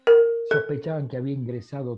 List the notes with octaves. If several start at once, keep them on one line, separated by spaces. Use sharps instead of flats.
A#4
A4